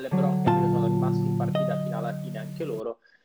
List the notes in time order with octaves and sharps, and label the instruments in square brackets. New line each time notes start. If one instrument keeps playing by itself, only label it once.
[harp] D3 F#3
[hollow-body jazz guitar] A#2 F4 A5
D#5